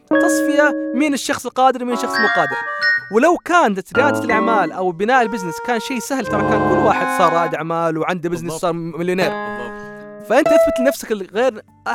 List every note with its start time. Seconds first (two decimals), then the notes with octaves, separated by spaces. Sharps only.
0.11 D#4 C#5 G#6
1.91 C#4 E4 F#4
2.14 G6 G#6 A#6
2.27 F5 D6
2.51 A#4 G#5
2.66 D5
2.82 F#6 A#6
3.95 A2 C4 D#4 E4 F6
4.29 G3 C#6 B6
5.15 A#4
6.23 D2 G#2 D3 C5
6.91 C4 F#5 G#5
9.22 G#3
10.46 E5